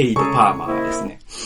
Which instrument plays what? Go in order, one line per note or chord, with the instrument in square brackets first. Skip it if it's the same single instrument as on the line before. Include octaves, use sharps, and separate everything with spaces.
[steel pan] C#3 G#4 A4 [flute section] A#5 [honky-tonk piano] C#6
[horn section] A#3 E4 [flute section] C5 D#5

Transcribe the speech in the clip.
エリーとパーマーがですね。